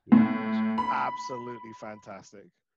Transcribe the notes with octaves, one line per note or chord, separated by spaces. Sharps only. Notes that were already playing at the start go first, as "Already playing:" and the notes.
A2
B5